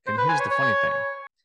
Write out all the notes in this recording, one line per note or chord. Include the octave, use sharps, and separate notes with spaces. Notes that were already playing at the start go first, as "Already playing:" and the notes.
C5
B4
G#5
C#5
C#5